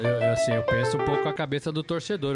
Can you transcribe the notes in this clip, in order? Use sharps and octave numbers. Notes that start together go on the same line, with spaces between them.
D5
E5
E5
D5
C5
A4
G4
A4
G4